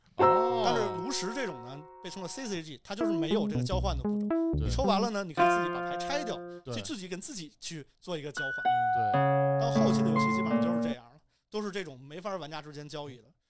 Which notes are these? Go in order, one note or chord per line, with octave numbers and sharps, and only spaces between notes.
F#4 C5 A#5 E6
E4
G#3
B2
B1
G#3
E4
D2
A#1
G3
F3 F4
F#6
F#5
C#3
A2
C6
A#2